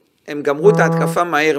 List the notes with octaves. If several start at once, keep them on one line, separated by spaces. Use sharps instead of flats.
E3